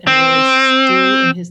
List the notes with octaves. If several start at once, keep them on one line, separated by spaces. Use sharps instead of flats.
C4